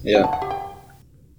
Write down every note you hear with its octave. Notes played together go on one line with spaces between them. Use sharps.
F#5
A5
F#5
G4
G5